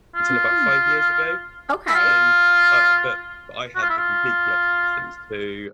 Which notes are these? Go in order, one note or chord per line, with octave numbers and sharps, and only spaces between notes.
F4
E4
F4
F#4
F4
E4
F4